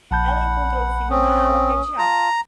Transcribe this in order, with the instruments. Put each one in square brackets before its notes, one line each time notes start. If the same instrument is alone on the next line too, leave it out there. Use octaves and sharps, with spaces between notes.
[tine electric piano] A#1 A5 G6 [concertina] F#5 [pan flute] B5
[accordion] C4 [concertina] C#4 [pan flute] D#6
[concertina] F4 A5 [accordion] A#5